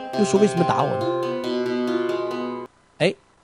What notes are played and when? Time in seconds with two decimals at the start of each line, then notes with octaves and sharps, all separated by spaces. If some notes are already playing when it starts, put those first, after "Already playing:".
Already playing: G#3 C4
0.13 C3
0.36 C3
0.57 C4
0.79 C4
1.01 F4
1.23 B3
1.44 B2
1.66 B2
1.87 F4
2.09 G#3
2.31 B3